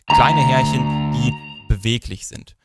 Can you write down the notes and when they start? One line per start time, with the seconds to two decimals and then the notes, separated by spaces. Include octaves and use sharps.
0.10 D2 A#5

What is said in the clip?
Kleine Härchen, die beweglich sind.